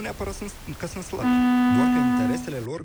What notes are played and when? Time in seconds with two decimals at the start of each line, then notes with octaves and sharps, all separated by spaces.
1.22 B3